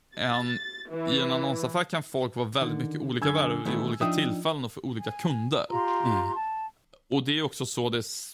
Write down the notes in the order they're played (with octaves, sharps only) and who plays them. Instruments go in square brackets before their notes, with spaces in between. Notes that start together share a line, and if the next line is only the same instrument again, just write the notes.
[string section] A6
E3
[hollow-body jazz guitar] D3 [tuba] D#3
[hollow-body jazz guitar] F#2 [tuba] D3 [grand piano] G#5 E6 G#6
[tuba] A1 [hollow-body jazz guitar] D#3 A3 B3
[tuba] F3 [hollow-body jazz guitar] D4 D#4 E5 [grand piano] G5 D#6
[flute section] G#5
F4 G4 A#5 C6
A5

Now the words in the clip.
en, i en annonsaffär kan folk vara väldigt mycket olika värde i olika tillfällen och för olika kunder. Mm. Och det är också så det,